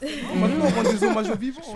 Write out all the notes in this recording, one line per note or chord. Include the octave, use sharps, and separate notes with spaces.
F#3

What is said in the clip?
Non, Maintenant, on rend des hommages aux vivants.